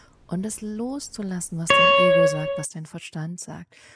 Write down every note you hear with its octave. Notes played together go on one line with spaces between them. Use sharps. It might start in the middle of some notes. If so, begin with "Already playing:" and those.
C#5